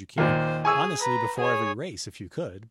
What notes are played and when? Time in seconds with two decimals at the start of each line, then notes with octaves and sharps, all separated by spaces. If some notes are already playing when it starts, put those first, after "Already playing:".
0.18 D#2 A#2 C5
0.65 G#4 G#5 C#6 E6
1.01 B4 A#5
1.37 G#4 C#5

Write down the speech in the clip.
you can. Honestly, before every race, if you could.